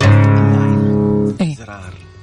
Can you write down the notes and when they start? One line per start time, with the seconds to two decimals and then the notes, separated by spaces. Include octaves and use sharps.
0.01 G#2 C#3